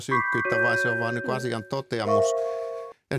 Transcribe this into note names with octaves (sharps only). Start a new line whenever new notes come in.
B5 C#6 D6 G6 B6 C7
F#4 C#5 G6 D#7
A#4 C5 E5 F5 C#6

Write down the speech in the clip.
synkkyyttä vai se on vaan niin asian toteamus. Ja